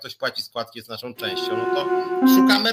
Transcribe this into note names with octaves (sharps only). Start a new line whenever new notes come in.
F4 F#4
C4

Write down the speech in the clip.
ktoś płaci składki, jest naszą częścią, no to szukamy